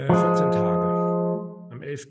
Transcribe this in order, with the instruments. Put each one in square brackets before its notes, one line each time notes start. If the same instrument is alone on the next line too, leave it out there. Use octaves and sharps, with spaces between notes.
[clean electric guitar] F3 G#3